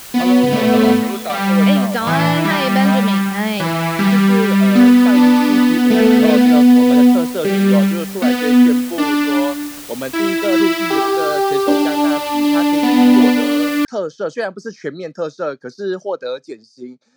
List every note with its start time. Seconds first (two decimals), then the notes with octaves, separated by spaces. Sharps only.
0.14 B3
0.53 A3
1.30 G3
2.07 E3
2.45 G3
2.84 G3
3.60 E3
3.99 G3
4.75 B3
5.14 D4
5.53 B3
5.90 A3
6.29 B3
7.45 G3
8.22 B3
8.98 D4
10.13 E4
10.52 E4
10.90 G4
11.68 D4
12.44 D4
12.83 B3
13.21 D4